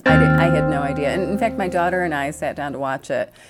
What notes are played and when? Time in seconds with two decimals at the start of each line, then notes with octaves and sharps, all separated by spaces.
0.06 D#2 C4 F6 A6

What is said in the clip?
I, did, I had no idea. And in fact, my daughter and I sat down to watch it,